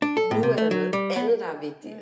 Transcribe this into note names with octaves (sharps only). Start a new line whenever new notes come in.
D4
A4
A2
C3
A3
F#3
G3
B3